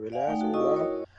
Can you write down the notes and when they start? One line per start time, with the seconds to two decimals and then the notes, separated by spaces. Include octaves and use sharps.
0.12 D5 F5 F#5 G#5
0.27 A3 D#4 G5
0.41 F#4 A4
0.54 E4 F#4 D#5 C#6 D#6
0.74 A#4 C#5